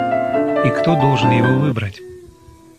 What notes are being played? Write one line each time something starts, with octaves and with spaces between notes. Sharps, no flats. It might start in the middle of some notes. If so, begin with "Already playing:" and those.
Already playing: A#2 C4 F5
E5
D3 A3 D4 E5
E5
D5
E5
G5
A5
G2 E3 G3 C4 A5
G6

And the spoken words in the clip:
И кто должен его выбрать?